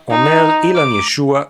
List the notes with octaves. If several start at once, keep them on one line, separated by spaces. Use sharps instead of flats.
D#4
D6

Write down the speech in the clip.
אומר אילן ישוע,